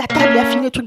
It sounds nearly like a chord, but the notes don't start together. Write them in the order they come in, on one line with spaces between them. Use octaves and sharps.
A#3 A3 C#4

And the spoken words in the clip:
la table et à finir le truc